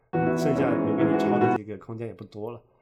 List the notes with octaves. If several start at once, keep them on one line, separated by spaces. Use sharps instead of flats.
E2 E3 B3 F#4
E4
E4
G#2 E3 G#3 B3 C#4
G#2 E3 G#3 E4
F#4
F#4
B2 F#4